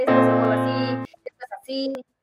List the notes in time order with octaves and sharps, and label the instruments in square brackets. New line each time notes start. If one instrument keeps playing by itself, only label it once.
[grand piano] A#2 C4 A4 D#5